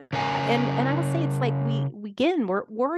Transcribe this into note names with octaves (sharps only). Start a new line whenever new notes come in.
C#3 A#4 G#5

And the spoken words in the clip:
that and and i will say it's like we we again we're we're